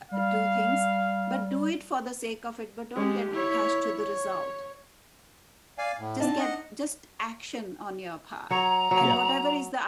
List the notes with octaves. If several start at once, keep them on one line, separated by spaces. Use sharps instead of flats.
G3 F5
G#3 G4
E4 C#5
C#5
D5 F5 G#5
A2
C4 D4 D#4 A5
D#5 F#5
F#3 C#5 A#5
F#3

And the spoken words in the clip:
do things, but do it for the sake of it, but don't get attached to the result. Just get just action on your part. And Yeah. whatever is the